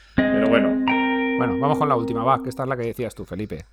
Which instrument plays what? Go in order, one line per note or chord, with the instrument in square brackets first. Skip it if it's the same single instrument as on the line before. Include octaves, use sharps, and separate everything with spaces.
[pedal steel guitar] G#3 D#5 [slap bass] C4
[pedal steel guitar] A#4 G5 A#5